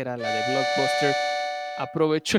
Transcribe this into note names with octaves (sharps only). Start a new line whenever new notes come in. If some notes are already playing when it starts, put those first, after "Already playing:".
D5 F#5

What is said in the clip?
era la de Blockbuster, aprovechó